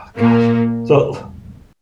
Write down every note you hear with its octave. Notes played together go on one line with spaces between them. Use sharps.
A#2 A#3